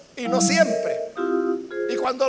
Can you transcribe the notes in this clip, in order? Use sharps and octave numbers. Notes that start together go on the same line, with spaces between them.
F#3 G3 E4 F5
A4 A#4 C#5 D#5 E5
C4 E4 F4 G4 F5 D#6
F4 G#4 C5